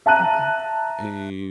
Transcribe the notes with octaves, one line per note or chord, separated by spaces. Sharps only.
E5 A5 A#5 F#6 D#7